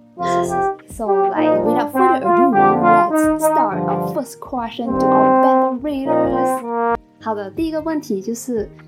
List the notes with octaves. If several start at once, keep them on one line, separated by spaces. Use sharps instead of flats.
F2 C3 F3 F4
G4
G4
A#2 F3 D#4
D4
C4
F4
F2 D3 F3 G4
F4
D#4
D#4
G2 D3 F3
G2 D#3 C4
A#2 F3 D#4
C4
A#3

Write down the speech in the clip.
是是是。So, like, without further ado, let's start our first question to our beta readers. 好的，第一个问题就是